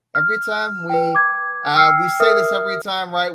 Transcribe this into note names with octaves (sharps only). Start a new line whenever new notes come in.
F6
B4 G5
D6 G#6
G5 E6 F6 C7 C#7
A#4 E5 D#6 F6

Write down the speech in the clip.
Every time we, uh, we say this every time, right?